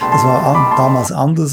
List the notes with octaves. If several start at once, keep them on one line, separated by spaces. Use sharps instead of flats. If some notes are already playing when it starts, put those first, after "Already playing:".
Already playing: C2 B2 A3 D4 G5 A5 B5 C6
A5 C6
B5 D6
A5 C6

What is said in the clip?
Das war damals anders.